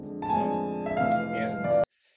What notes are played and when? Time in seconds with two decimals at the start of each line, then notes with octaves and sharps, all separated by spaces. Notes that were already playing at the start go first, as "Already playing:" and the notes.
Already playing: F2 D3 G#3
0.22 A5
0.30 F2 D3 G#3 G#5
0.86 E5
0.97 F1 F2 E3 F5
1.64 E3 D5